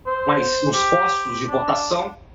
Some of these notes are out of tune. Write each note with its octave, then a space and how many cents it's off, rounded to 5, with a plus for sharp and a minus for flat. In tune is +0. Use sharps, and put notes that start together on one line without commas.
C5 -5
G4 +10
D4 -5